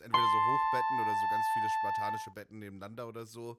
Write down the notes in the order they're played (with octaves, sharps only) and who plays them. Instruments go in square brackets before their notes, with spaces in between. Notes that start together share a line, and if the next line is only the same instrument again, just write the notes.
[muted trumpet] A5 [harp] C6